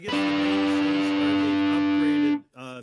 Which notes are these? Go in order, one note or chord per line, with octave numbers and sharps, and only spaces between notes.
D4 B4